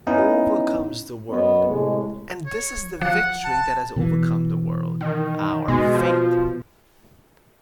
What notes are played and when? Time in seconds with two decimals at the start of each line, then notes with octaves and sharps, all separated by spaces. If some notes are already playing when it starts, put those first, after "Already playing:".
0.07 B3 C#4 D#4 E4
1.30 F#2 B3 C#5 D#5
1.67 A2 C3 G#3
2.46 C#5
3.01 F3 F#5
3.44 A5
3.96 B2 E3
5.01 D#3
5.68 B2 G#3
5.95 F3